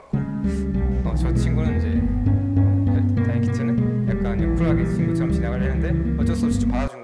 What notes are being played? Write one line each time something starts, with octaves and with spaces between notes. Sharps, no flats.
C#3 G#3
C#2 G3
B1 G3
B1 E3
D#3
E3
B2 G#3
E2 A#3
G1 B3
G2 C#4
G2 C#4
G2 B3
B2 A#3
B2 A#3
B2 G#3
E1 G3
A#1 E3
E3
A#2
G3
C#3 E3
C#2 G3
C#2 G3
E3
C#3 E3
A#3
G2 A#3
A#3
G1 B3